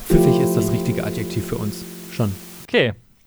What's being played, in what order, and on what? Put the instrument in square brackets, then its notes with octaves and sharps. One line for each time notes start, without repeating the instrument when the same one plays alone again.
[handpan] F3 A3 E4 F4 G4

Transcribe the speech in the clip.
Pfiffig ist das richtige Adjektiv für uns. Schon. Okay.